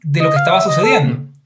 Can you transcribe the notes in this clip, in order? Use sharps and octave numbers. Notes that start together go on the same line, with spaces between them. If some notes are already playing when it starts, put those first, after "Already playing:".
D#5
F5
E5
D#5
A4